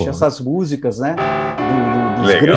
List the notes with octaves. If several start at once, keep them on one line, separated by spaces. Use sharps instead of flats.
A1 D2 G4
D1 D4 F#4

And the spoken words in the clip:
Porra. Essas músicas, né? Do, do, dos Legal.